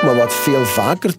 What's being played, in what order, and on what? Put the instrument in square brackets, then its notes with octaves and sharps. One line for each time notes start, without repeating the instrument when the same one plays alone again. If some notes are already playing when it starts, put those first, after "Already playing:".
Already playing: [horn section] B2 A3 D4 D5
B4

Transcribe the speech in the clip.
Maar wat veel vaker